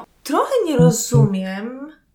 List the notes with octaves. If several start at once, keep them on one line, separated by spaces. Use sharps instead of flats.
E3
C#3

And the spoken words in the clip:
No, trochę nie rozumiem,